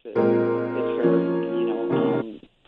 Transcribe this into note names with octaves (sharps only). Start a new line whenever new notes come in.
A#2 G#3 C4 A#4
F3 A#3 C#4
C3 D#3 A#3 C#4